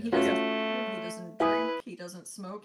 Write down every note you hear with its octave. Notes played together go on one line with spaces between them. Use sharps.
A3 C#4 F4 F#4
E4 B4 G#5 D#6